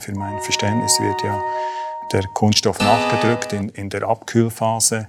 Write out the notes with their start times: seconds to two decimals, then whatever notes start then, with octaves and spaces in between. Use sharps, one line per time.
0.19 F#4 D#5 A#5
2.80 B3 C4 G#4 A4 B4 D#5 A5 D6